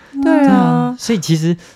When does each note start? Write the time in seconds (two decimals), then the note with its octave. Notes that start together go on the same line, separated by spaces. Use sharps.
0.14 C#4